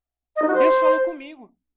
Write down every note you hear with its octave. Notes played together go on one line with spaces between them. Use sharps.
D#5
D#4
F#4
C5